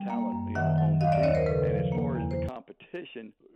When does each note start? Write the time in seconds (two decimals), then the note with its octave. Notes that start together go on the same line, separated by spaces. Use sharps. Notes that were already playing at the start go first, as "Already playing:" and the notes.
Already playing: G3
0.10 A#3
0.32 F#2
0.55 D#3 E5 F#5
0.78 F#3
1.01 D#2 D#5 F5
1.12 D5 E5
1.23 D#2 C#5 D#5
1.35 A#4 C5
1.46 C#3 A4 B4
1.69 F3
1.92 A#3
2.15 E2
2.31 C5